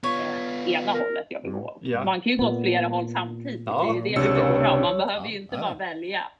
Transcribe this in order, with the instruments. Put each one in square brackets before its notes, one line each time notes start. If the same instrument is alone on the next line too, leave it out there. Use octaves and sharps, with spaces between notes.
[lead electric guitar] B3 F4 [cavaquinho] C#5
[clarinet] A#4
[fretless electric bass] A#2 B3
[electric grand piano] C#2 E6 C#7 [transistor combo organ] C3 D4 G4 [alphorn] C#5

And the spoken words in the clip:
eh, ena hållet jag vill gå. Ja. Man kan ju gå åt flera håll samtidigt. Ja, det är ju det, det är som är bra. så bra. Man Mm. behöver ju inte bara välja